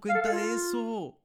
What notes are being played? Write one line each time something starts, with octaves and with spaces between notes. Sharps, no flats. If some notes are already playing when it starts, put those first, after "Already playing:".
F5
A4
F5
A4
F4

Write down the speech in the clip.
cuenta de eso.